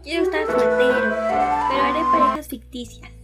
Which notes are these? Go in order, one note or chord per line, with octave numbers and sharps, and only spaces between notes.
F#4
G4
A4
E3 A3 E4 A4 B4
B4
A3 E4 B4 C5
E5
G3 D4 A4 C5 F#5
F#5
A5
B5
G3 B3 D4 G4 C6
A3 C4 E4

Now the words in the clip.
Quiero estar soltero, pero haré parejas ficticias.